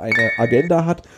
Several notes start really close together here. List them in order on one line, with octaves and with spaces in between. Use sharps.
C#7 A6 A#6